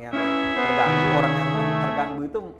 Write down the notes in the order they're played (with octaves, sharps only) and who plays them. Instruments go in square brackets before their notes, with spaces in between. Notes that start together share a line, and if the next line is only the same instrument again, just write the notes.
[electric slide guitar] C#4 E4 B4 [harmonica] G#4 C#5 E5
[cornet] B3 [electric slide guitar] C5
[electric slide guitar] C3 D#3
[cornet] A3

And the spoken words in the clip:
yang terganggu orang yang terganggu itu